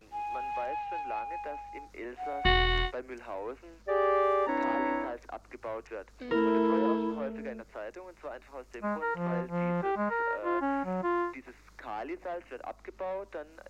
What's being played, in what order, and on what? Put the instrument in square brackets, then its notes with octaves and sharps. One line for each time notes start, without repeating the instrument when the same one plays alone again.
[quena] G#5
F#5
[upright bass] E1 [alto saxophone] F#4
[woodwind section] G4 G#4 D5
C4 D4 E4 B4 C#5 A#5
[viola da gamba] A3 [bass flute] E4 [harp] A#4
[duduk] G#3
A#4
F3
F3
G4
G#3
A#4
F4
C#4
F#3
F4